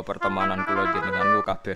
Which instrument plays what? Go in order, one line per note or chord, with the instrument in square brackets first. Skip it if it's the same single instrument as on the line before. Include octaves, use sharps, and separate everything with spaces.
[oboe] F4
E4
D4
E4
F4
E4
G#4
B4
B4
D5